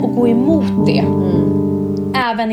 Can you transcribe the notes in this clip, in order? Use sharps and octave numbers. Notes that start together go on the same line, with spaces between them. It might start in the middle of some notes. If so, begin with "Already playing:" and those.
Already playing: C3 G3 D4
G3 D4
G2
D3 G#3 D4
G2
D3 G#3 D4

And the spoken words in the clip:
att gå emot det. Även